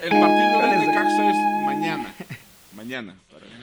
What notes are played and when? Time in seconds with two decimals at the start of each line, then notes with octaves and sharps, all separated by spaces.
0.11 G#3 D#4 F4 G#5